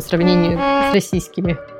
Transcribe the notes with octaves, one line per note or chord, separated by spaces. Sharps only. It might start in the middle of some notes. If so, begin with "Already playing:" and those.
D4
C#4